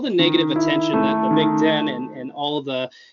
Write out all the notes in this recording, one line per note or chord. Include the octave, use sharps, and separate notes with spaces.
D#3
E4
A3
D#3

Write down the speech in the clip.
the negative attention that the Big Ten and and all the,